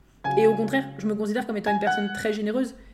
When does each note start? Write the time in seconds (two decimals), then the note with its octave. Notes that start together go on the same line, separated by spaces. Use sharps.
0.24 C#3 F#3 G#5 G#6
1.66 G#5 G#6
1.87 F#5 F#6